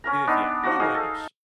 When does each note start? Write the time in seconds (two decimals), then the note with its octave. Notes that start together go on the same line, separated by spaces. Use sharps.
0.04 C#4 A#4 A#5
0.27 B3 D4 D#4
0.63 F3 F#4 A#5
0.80 D#4 G#4 F5
0.94 A4